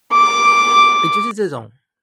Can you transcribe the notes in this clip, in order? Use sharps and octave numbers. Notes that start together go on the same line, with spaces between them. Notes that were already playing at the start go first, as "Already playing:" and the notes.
D6